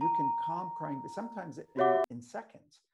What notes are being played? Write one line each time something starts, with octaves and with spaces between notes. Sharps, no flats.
A#5
F#4 G4 C#5 E5 F#5 D6